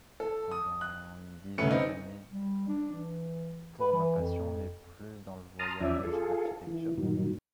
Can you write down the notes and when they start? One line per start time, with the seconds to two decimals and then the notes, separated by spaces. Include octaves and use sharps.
0.20 A4
0.51 D#6
0.81 F#6
1.58 F1 D2 A3 C#4 B4 C#7
1.71 C4 D#4
2.31 G3
2.68 D4
2.92 E3
3.81 B4
3.93 E3
4.18 F2
5.59 A5 A#5 C6 D#6 F6
5.81 E2 F3 C#4 D5 E5
6.04 F4 G#4 A4
6.67 E3
6.98 G2 A#2 D#3 F#3